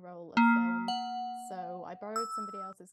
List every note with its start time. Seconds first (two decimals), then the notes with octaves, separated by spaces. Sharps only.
0.37 A#3
0.88 F#5
2.16 E6